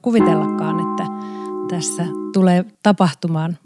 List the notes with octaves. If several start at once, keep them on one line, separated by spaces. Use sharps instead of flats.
G#3 D#4 F#4 G5 C6 E6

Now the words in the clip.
kuvitellakaan, että tässä tulee tapahtumaan